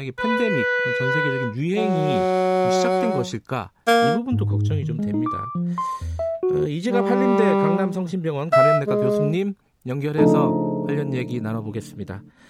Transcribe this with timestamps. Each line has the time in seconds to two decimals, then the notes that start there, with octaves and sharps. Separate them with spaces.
0.19 B4
1.77 F#3
3.87 A#3
4.32 G#2
4.51 G#2
4.69 G2
4.83 D#3
4.99 G#3
5.14 D#4
5.26 D6
5.55 F3
5.78 C6
6.01 E2
6.19 E5
6.43 F#4
6.90 G3
8.53 E5
8.87 G#3
10.18 C#3 F3 A3 D4 D#4 A4